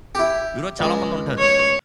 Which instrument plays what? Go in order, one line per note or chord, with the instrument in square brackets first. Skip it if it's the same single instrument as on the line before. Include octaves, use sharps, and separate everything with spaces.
[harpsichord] E4 G4
C#2 G#3
[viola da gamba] C#5